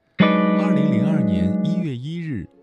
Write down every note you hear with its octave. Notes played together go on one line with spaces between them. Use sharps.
F#3 G#3 D4 D#4 B4 D5